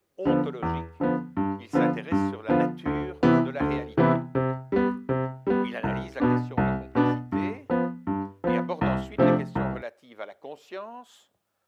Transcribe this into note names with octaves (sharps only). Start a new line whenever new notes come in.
D3 F3 B3
E2
D3 F3 B3
G2
D3 F3 B3 F4
G2
D3 F3 B3 F4
D2
C3 E3 B3 E4
D2
C3 E3 B3 E4
C3
G3 B3
C3
G3 B3
C2
B2 B3 D4
C2
B2 B3 D4
G2
F3 B3
G2
F3 B3
C2
C3 F3 A3 D4
C2